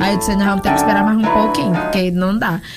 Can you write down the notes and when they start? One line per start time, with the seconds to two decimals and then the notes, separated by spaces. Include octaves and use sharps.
0.01 A2
0.46 G4
0.66 F#2 D3 D4 G5
1.23 D3 F#3 D#4 E4 B4
1.74 F3 F#3 G#3 D#4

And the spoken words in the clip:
Aí eu disse, nós vamos ter que esperar mais um pouquinho, porque não dá.